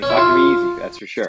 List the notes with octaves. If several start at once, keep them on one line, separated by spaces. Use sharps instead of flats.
C#4
E4
F4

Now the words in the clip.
It's not going to be easy, that's for sure.